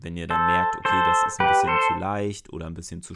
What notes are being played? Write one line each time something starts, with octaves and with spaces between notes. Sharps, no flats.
A4 C5
A4 C5
G4 B4
A4 C5